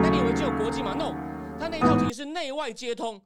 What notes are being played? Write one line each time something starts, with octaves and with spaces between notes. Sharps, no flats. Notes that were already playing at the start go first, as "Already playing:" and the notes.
Already playing: D#2 C#3 F#3 A3 C#6
A1 G#2 E3 B3 D#6